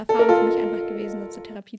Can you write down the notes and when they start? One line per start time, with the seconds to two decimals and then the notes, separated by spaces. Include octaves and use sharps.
0.09 A4
0.19 A#4
0.29 F4 A4